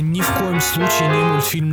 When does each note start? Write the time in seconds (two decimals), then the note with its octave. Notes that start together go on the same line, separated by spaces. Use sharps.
0.19 C3 F3 A#3 C#4
0.53 B3 C#4 F#4
0.80 A3 F4 G#4 A#4
1.09 G#3 G4 G#4 C5